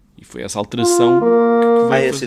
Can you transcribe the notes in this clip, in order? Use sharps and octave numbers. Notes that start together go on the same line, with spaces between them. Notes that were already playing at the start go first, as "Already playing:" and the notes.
F4
A#3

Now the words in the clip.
E foi essa alteração que, que Há veio essa fazer.